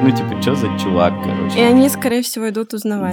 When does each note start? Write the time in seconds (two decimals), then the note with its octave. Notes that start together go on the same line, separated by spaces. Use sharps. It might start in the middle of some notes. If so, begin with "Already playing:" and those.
Already playing: A#2 A#3 G4
0.31 G2 D#3 C4 D#4
1.17 G2 D#3 C4 G4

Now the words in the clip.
Ну, типа, что за чувак, короче. И они, скорее всего, идут узнавать.